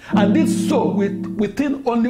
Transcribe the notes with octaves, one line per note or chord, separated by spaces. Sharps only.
A2 F#3 G3 A3 B3 E4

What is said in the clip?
and did so with, within only